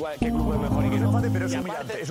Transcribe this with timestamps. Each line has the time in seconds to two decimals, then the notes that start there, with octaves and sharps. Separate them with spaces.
0.21 A#1 A#3
0.38 A#1
0.46 G#3
0.55 A#1
0.71 G#2 C4
0.88 G#2
1.04 G#2
1.21 G#2